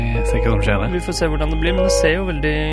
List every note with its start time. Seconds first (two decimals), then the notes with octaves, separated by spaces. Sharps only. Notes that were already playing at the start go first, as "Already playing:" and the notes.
0.15 A#4
0.29 B4
0.42 B4
1.67 B4
1.78 C#5
1.89 B4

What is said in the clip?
se hva som skjer der. Vi får se hvordan det blir, men det ser jo veldig